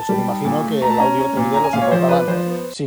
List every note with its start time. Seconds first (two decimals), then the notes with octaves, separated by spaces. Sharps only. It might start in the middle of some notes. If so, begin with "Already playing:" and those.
Already playing: A5
0.09 G3
0.27 D#4
0.45 A#2
0.64 A3
0.81 A3 A#5
0.90 A5
0.97 C#4 A#5
1.19 C#4
1.37 A#2
1.54 C#4 A#5
1.64 G#5
1.73 A#2 F5
1.81 C#5
1.91 F3 C5
2.09 D4 B4
2.28 F3 C5
2.46 B3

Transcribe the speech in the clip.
eso. Me imagino que el audio 3D lo soportarán. Si